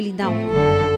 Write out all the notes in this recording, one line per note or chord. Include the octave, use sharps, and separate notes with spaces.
A2 A3 C4
G1 F#2 D3 A4